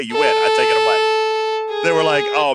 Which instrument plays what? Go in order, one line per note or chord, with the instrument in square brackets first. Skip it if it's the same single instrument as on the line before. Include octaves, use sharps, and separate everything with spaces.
[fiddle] A4
G#4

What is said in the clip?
you win. I take it away." They were like, "Oh,